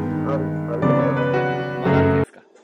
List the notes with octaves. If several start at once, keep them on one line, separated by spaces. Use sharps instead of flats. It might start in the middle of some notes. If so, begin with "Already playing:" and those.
Already playing: G2 D#3 G#3 B3
C#3 F#3 B3 D5
C#5
B4
F#4
F#2 C#3 F#3 A3